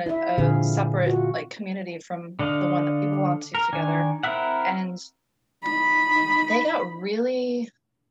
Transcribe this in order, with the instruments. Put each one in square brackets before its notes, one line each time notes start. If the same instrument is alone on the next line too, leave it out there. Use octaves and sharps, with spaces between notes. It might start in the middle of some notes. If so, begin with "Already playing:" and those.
[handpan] E4 E5
A#2 D3 F3 C4 G#4 F5
F4 F#4
[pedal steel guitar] D3 D4 D#5 F5
A#4
D#3 D4 G#5
C4 E4 A#4 E5 F#5
[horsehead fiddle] D#4 B5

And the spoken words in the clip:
a, a separate like community from the one that we belong to together, and they got really